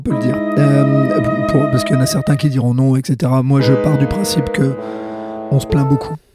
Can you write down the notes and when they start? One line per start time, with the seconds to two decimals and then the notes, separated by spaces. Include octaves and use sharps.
0.10 G#2 E4 D#5
3.60 G#3 D#4 B4
3.94 A#3
4.75 A2
5.70 A4